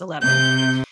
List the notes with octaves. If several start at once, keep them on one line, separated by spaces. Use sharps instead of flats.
C3 G6